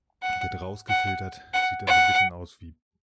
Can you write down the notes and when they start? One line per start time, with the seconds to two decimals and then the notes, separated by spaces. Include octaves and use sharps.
0.22 F#5
0.89 F#5
1.54 F#5
1.87 F#5